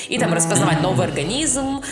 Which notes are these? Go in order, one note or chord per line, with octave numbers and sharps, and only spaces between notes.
E3 F3 A3
E4
D4
C4
G3 B3